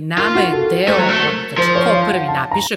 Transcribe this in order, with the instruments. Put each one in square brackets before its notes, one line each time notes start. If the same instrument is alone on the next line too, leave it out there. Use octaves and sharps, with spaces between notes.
[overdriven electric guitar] F4 [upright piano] A#4
[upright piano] F#4
A4
[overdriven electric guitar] A3 [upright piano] C5
[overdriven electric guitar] F#3
A3
[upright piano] A#4
[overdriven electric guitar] F3 [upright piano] C5
[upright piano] C#5
F5
F#5
A5
A#5